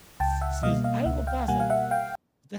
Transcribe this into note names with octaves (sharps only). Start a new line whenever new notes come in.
C#2 G5 A5
E5 F#5
B2 G3 A#3 D#5 F5
D#5 F5
C#2 E5 F#5
F5 G5
B2 G3 A#3 F#5 G#5
F5
E5 F#5
F5 G5